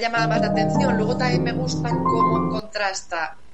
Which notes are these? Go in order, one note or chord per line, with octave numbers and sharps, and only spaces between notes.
D#3 F5
G2 D#5
D#3 G5
G2 A5
D#3
D#3
F2
D#3
D#3
F2 A#5
C6
F2
C6
F2 D6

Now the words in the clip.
llamado más la atención. Luego también me gusta cómo contrasta